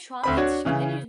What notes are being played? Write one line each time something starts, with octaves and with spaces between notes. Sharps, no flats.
D2 C4 B5
D4 F#4 C#5
C#3 E3 C#4